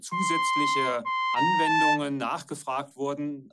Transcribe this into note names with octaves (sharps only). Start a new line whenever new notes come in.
C6
C6
A#5
A5